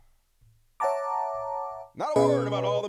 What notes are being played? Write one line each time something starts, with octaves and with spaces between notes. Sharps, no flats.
C#5 E5 F#5 A5 A#5 D6
B2 C#4 G#4 B4 D#5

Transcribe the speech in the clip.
Not a word about all the